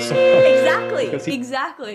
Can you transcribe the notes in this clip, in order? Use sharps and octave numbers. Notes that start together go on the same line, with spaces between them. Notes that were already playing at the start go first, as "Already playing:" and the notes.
Already playing: A#2
C5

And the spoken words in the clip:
so much. Exactly. He, exactly.